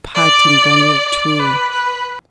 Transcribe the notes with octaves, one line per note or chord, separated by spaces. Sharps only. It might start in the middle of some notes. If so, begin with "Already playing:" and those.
D5
D5
B4
B4